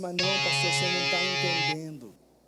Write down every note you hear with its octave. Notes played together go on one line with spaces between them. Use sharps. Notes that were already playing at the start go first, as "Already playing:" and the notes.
G#4 C#5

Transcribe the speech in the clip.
mas não, pastor, você não está entendendo.